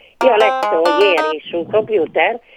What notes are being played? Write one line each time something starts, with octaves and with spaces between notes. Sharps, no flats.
A#3
C4
G#3
D4
D4
D#4